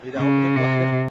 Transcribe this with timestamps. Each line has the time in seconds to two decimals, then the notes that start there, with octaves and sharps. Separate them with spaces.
0.17 C#3
0.56 C3